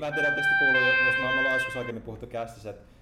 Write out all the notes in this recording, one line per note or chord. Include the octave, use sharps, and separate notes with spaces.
G5
G5
C5
C5